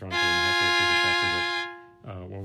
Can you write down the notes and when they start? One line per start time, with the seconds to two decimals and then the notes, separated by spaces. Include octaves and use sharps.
0.11 F4 G#5